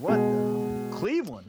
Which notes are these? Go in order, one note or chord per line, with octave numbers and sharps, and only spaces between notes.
B2 G#3 G#4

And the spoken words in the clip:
What a, Cleveland!